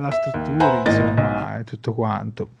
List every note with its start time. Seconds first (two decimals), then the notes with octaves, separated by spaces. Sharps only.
0.11 E5
0.34 D#2
0.60 B4 C5 E5 F#5 G#5 A#5
0.86 G#1 A2 A#3 D#5 A6
1.18 B1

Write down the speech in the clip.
la strutturi, insomma, e tutto quanto.